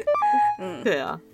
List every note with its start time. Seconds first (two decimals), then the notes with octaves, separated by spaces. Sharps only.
0.07 D5
0.15 D6
0.22 G#5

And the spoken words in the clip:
嗯，对啊。